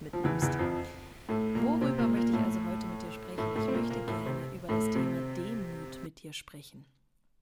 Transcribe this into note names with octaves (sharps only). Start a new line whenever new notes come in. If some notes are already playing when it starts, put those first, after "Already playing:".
F3
E2 E3
E2 E3
F2 F3
A2 A3
A#2 A#3
C3 C4
A#2 A#3
A#2 A#3
A2 A3
A2 A3
A2 A3
C4
A#2 A#3
A#2 A#3
A2 A3
C3 C4
A2 A3
C3 C4